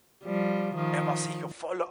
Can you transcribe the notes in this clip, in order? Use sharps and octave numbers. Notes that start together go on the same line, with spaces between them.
F3 G3
D#3 F3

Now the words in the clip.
Er war sicher voller